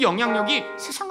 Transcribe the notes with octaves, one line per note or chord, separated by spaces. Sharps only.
G#3 G4 A#4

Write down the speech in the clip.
영향력이 세상